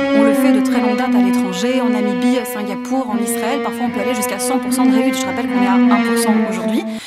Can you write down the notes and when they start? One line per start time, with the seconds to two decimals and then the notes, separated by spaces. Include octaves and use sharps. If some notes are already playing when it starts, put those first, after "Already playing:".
Already playing: C#4
0.34 C4
0.73 B3
1.13 B3
3.12 A#3
3.91 B3
4.71 C4
5.51 B3
5.90 A#3
6.30 A3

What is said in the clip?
On le fait de très longue date à l'étranger, en Namibie, à Singapour, en Israël. Parfois, on peut aller jusqu'à 100% de réhute. Je rappelle qu'on est à 1% aujourd'hui.